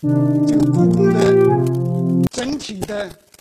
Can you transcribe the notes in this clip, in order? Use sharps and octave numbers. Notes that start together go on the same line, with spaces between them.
C3 D#3 D4
A#2 F3 F4
G4
G4
C3 F3 G#4